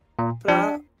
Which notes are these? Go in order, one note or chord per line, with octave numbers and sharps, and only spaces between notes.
A#2
F3 D4